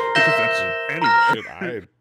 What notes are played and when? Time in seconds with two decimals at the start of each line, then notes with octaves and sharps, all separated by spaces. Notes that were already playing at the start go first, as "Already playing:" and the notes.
Already playing: A#4 C5
0.15 E5 G6 A#6 E7 G7
1.02 A#5 F6 A#6